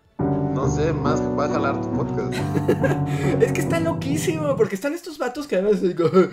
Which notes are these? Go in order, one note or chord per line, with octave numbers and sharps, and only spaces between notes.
F#1 F#2 D3 G3 D4
E1 D2 D3 G3
B2 F#3 B3 D4
A2 F#3 B3 F#4
C2 B2 F#3
G2 D3 A3
F#1 F#2 D3
F#1 F#2 F#3 C4
A1 G2 E3 B3
E1 E2 D3 G3 B3